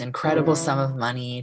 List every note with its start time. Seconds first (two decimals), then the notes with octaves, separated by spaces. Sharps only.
0.23 E3
0.35 C#3
0.46 E3